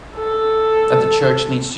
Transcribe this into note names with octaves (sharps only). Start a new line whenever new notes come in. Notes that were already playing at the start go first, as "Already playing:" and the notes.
A4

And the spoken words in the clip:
that the church needs